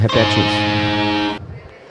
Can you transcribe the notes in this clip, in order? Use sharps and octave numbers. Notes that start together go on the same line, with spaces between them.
D#4 C5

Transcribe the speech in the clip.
Repete isso.